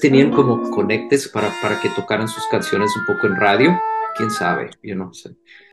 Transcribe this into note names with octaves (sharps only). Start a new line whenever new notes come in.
A#3 B3 C#4
F4 C#5 C#6
D#5
G#5
F4 F5 A#5
E4
A4
D#4
B5
F4
F4
G5
D5
A4
E5
G#4
G5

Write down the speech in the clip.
tenían como conectes para, para que tocaran sus canciones un poco en radio, quién sabe, yo no sé.